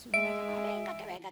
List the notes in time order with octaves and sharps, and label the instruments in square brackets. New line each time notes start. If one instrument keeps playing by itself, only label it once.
[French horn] G#3 [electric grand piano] E5 [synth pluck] D7